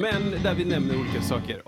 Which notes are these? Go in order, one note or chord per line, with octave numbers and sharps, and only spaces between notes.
E2 D3 D#3 G#3
B1 F#2 D#3
C#3 F3 G3 D4
A1 G2 A#2
E1 F#2 A3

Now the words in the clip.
Men där vi nämner olika saker.